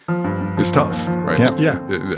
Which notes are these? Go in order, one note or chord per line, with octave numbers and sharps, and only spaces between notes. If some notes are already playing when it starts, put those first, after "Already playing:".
F3
G2
G2
F3
D#2
D#2
F3
D3
C4